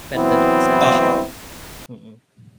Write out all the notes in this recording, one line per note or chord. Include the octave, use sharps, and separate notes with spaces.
E3 F#3 B3 C4 E4